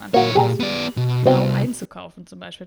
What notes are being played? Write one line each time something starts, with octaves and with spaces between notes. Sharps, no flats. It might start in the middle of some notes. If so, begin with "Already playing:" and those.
A#2 A#3 F#4 C#5
F#2 A#2 G4 G#4 A#5
B3 D5
B2
C2 B2 C4 G5